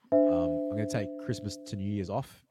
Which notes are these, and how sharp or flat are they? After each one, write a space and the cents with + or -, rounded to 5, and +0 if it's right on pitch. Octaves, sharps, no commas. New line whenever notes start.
D4 +0 C5 -30 E5 +0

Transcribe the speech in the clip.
um, I'm going to take Christmas to New Year's off.